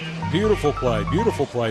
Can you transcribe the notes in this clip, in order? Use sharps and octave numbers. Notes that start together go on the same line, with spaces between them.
E3
G2 A#5
G1 D6
G1 D6
E6
E3 D6
D6
G2 C#6
A#5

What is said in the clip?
Beautiful play, beautiful play.